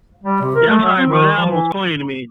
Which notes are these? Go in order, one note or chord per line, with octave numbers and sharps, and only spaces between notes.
G3
C3
A#4
A3
F#3
C4
D#3
F3
E3